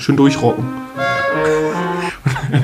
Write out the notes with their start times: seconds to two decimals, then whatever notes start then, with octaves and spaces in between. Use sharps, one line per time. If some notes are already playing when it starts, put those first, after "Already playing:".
0.24 D#4
0.61 C4
0.97 C#5 F5
1.31 D#3 A#4
1.73 F3 F#4